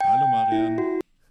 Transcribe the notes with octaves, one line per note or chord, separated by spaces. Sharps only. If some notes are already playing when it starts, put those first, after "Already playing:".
G5
E4
F#4